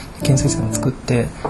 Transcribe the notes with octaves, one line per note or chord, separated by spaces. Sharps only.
A1 D4
E4
A2
D4